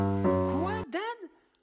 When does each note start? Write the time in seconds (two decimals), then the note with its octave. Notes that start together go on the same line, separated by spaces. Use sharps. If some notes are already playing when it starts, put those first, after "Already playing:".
Already playing: G2
0.24 F#2